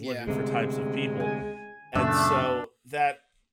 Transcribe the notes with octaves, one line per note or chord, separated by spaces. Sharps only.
D2 C3 G#3
G#5
F#2 A#2 C#3 A3 D4 E5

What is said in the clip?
looking Yeah. for types of people. And so that